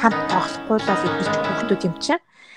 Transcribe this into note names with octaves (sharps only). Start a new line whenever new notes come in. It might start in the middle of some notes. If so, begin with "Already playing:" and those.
Already playing: C#4
B3 D#4
C#4 E4
C#4
B3 D#4
A#3 C#4
G#3 B3
C#4 E4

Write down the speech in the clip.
Хамт тоглохгүй л бол эднэр чи хүүхдүүд юм чинь.